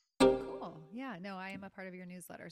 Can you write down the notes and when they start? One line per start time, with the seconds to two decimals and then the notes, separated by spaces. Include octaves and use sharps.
0.21 C4 D#4 G4 A#4